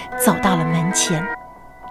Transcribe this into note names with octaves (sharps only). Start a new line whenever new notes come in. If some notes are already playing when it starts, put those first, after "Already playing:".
B3
E4
C6
A4
B5
D#4
A#4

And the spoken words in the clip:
走到了门前，